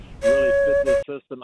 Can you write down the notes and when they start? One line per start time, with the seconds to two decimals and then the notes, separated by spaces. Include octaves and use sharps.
0.23 C#5
0.86 C#5